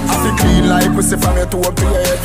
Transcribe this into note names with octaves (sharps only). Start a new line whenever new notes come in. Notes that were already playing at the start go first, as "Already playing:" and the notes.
Already playing: F3 A3 C#4 A5
C#3 F3 A3 D4 F#5